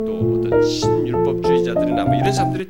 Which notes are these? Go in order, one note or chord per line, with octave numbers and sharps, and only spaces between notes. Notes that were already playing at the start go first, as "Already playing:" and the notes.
Already playing: A3
A#2
D#4 A#4
A#2 A4
F3 A4
F3 A4
D4 D#5
F5
C3 F5
G5
D#4 G5